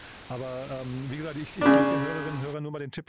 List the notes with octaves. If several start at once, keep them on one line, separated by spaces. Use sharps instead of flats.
C#3 D4